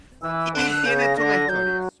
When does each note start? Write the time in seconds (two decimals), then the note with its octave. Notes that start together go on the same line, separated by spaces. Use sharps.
0.22 E3 E6
0.54 D3 F#6
0.71 F#6
0.86 C#3 G6
1.01 A#6
1.17 D3 A#6
1.49 F#3 G6